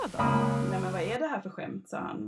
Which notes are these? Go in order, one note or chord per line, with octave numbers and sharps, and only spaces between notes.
C#2 A#3 B5 D#6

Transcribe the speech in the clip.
då? Nej men vad är det här för skämt, sa han.